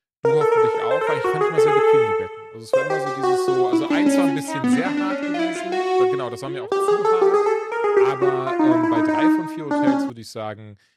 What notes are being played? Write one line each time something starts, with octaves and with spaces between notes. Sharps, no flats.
A#4
A4
A#4
A4
A4
C5
A4
A#4
F#4
G#4
A4
G#4
A4
C5
G4
G4
F#4
F#4
E4
D4
C#4
B3
C4
D4
D4
C#4
D4
F4
E4
F4
F#4
G4
G#4
A4
G4
G#4
A4
A#4
G#4
G4
F#4
F4
D#4
E4
E4
D#4
D#4
D4
C#4